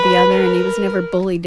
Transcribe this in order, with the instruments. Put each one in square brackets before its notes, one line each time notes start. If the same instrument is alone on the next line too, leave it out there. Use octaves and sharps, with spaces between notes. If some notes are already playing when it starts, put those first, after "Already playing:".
Already playing: [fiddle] B4
A#4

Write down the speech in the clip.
the other, and he was never bullied